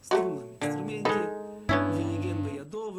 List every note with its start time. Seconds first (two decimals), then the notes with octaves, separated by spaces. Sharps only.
0.11 F#3 G#3 A3
0.61 A#2 D3 D4
1.05 G#3 D#4 A4 B4
1.69 G2 B3 C#4 D4 E4